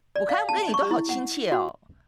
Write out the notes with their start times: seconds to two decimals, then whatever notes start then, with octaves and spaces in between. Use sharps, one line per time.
0.16 D5
0.29 F5
0.49 A5
0.74 C#6
0.91 E4
1.09 F#5
1.52 F#4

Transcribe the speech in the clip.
我看他们跟你都好亲切哦。